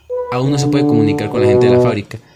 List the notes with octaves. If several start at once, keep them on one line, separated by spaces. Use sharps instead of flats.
B4
D3
B2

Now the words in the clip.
Aún no se puede comunicar con la gente de la fábrica